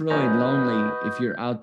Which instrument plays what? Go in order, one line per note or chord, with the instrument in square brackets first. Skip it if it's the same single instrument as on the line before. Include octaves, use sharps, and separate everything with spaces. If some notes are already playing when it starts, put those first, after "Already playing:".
[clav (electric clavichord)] A#1 C#4 A#5 [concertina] F#4 D#5 [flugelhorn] B4 [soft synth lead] G6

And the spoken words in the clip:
really lonely if you're out